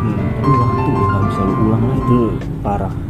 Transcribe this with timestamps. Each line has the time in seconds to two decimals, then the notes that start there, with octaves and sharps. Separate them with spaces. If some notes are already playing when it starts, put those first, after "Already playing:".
Already playing: F2 D6
0.17 D3 A3 D4
0.43 C3 C6
0.61 C6
0.69 G3 F4
0.78 A5
0.95 C3 C6
1.09 F6
1.22 A3 F4 D6
1.35 D6
1.48 F2 C6
1.75 C3 G3 C4
2.01 G2 C6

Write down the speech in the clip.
Hmm. tapi waktu yang nggak bisa lu ulang lagi. Itu parah